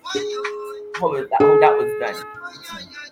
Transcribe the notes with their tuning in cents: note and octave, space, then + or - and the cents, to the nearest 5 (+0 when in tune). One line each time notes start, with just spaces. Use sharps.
G#4 +5
G#4 +40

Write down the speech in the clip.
how that how that was done.